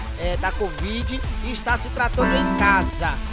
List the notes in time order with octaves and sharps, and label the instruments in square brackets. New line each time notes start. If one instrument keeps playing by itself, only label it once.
[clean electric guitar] F#3 G3 C4 E4 A4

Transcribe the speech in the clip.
é, da Covid e está se tratando em casa.